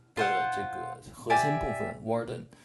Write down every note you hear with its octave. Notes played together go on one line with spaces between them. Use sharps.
F4 C5 F#5
G4 D5 E5 G#5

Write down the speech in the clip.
的这个核心部分，Warden，